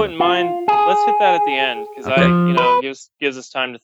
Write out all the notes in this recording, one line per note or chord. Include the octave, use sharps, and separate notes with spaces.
F4
G#4
F3
B4